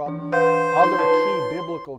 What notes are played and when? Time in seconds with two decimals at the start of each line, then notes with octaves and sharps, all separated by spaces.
0.06 E3 D4
0.32 B4 C5 F5 F#5
0.83 D#4 F4 C6
0.98 B4 C#5 A5